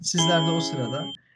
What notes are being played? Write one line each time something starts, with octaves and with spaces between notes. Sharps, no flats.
C#4 E4 G#4 G7